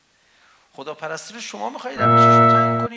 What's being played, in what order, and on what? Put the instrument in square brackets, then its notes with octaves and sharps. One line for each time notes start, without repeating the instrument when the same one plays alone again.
[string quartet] A#2 [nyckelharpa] E5